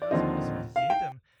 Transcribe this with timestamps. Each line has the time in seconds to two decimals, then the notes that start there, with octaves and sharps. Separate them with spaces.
0.02 D5
0.11 D#2 D3 F3 C4 D#4 D#5
0.76 F5
0.90 G5